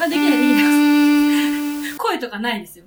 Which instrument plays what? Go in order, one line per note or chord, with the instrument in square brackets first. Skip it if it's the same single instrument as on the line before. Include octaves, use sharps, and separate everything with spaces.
[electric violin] D4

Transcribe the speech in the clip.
あ、できないできない。声とかないんですよ。